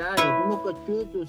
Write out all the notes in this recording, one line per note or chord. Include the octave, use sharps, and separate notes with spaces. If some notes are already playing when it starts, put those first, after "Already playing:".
E4 B4 C#5